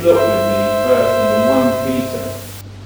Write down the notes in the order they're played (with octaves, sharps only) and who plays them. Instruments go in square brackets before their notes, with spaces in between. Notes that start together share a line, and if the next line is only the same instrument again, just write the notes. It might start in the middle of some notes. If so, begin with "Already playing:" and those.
[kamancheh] C5 E5